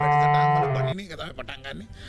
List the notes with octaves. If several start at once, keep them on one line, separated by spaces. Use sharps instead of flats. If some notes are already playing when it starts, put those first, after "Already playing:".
Already playing: D3
C#3
C3